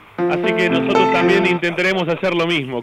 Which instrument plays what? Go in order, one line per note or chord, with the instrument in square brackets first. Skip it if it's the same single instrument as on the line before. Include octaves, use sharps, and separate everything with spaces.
[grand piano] F3
A3
C3
A4
F3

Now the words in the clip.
así que nosotros también intentaremos hacer lo mismo.